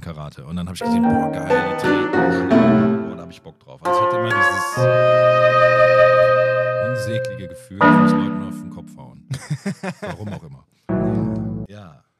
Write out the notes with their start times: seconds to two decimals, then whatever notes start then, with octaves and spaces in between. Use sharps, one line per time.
0.81 A#3
1.03 D#3 C#4 G5
1.50 B3 A5
1.84 F#3 D4
2.13 F#2 F3 F#4
2.51 C2 A2 C3 A3 E4
3.85 F3
4.30 C#5
4.77 B2 C5 D#5
7.81 E3 G3 A#3 D4
10.89 B1 A2 E3 F#3